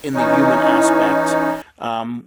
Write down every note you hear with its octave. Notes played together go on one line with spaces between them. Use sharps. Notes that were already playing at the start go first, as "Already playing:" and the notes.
E3 C#4 D#4